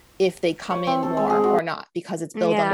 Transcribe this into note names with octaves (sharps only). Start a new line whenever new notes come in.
C#5
C4
A4
G#3
G#4
F#4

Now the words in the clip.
if they come in more or not because it's billed yeah.